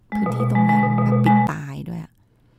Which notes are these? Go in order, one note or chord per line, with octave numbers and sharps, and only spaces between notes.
G#3
B2
B2
G#3
G#3
B2
B2
B2
G#3